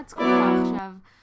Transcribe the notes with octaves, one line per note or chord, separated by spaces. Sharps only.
F#3 B3 E4 D5